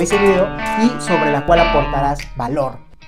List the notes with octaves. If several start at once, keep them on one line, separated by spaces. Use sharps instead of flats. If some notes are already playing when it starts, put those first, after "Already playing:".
G3 D4 F#4
D3
A3 D4
D3
A3 D4
D3
A3 E4 A4 D5
D3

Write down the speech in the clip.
ese video y sobre la cual aportarás valor.